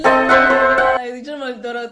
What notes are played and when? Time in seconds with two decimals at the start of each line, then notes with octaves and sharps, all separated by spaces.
0.04 C4 A4 D#5
0.29 C5 E5 F#5
0.50 C5
0.78 F#5